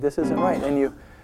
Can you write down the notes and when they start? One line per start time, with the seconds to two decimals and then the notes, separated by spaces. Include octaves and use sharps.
0.22 C3 G3 A#3 C#4
0.37 G#5 C6